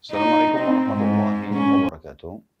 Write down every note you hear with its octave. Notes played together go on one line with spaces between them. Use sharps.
D#4
C4
G#2
C#4